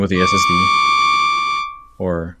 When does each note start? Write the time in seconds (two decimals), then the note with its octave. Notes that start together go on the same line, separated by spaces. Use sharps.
0.17 C#6 D6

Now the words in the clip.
with the SSD, or